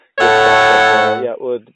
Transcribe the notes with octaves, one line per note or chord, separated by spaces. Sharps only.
A2 A3 A4 C#5 F#5